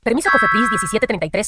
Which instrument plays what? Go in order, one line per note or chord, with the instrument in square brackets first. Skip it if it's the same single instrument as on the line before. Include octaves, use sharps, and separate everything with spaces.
[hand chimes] C#6 E6 G6 G#6 B6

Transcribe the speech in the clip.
Permiso Cofepris